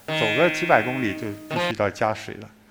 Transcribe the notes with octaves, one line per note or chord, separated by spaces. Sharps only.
D#3
D#3
F3